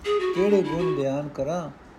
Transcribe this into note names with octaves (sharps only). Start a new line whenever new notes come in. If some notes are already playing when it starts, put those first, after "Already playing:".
G#4
F#4
E4
D4
E4
F#4